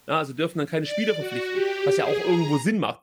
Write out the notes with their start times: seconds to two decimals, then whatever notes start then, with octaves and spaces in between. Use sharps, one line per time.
0.81 D5
1.18 F#4
1.52 G4
1.97 G#4
2.28 A#5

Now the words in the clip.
Ja, also dürfen dann keine Spieler verpflichten, was ja auch irgendwo Sinn macht.